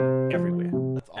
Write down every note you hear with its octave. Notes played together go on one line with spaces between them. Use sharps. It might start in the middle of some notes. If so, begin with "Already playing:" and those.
Already playing: C3 C5
F3
C3